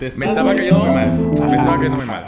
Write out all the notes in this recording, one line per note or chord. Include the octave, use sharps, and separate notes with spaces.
A3 G5
C4 G5
D5
C4
F#2
C4 E5
E2
A3
D3
C3 F#5
A5
D2
B5
C3